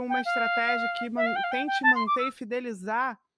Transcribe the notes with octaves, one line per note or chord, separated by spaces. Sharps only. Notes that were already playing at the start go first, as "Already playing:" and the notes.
G5
F5
E5
F5
G5
F5
G5
G5
A5
C6
D6
E6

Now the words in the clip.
uma estratégia que man tente manter e fidelizar